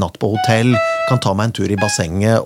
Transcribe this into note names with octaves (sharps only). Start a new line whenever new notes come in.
F#5
E5
G#5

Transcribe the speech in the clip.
natt på hotell, kan ta meg en tur i bassenget